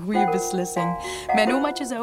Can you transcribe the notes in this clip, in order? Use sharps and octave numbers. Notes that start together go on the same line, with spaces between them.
D#4 F4 C5 F#5 G5
A#4
D5 F5 G#5 A#5 C6
F#4
D#5 F5 F#5 A5 A#5
E4 F4 G4 B4 C5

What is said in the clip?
goede beslissing. Mijn omaatje zou